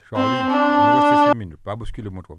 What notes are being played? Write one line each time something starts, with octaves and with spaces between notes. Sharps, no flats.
C4
D4